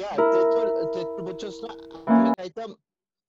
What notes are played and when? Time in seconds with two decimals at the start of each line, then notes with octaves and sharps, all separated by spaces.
0.18 E4 A#4
2.07 E3 A#3 C#4